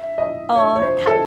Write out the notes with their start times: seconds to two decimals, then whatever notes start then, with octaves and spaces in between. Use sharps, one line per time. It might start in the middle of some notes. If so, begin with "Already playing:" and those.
Already playing: E5
0.18 D#5
0.56 C#5
0.76 C#5
0.82 C5
1.07 A4